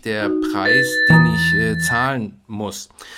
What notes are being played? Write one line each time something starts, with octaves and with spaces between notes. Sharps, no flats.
D#4 F#4
B4 A6
E2 E3 A#5 D#6